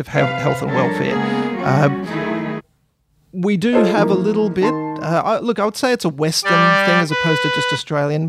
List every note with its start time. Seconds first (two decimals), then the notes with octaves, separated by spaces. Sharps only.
0.13 C3 B4 F5
0.67 F3 G3 D4 A4 A#4 C#5
1.07 C#3 G#3 A#3 B3 G#4
1.57 F3 G3 C#4 F#4
2.08 D#3 F#3 A3 D#4 E4 G#4
3.73 F4 G#4 A4 C5 C#5 D#5
3.95 G#2 E3 F3 A#3
4.61 D#3 A5 C6
6.44 G3 D5
7.10 B4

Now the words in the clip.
of Health, and Welfare. Uh, we do have a little bit. Uh, I, look, I would say it's a Western thing as opposed to just Australian,